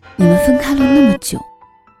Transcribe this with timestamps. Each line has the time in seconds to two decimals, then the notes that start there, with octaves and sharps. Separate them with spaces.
0.21 D4
0.80 C#4